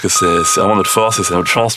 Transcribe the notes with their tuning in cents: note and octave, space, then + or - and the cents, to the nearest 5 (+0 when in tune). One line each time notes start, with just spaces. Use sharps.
D#6 +5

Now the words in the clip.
que c'est vraiment notre force et c'est notre chance